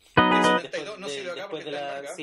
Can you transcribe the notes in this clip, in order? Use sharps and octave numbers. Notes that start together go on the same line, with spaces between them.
F#3 B3 D#4 B4 D#5
G#4 B4
B4 D#5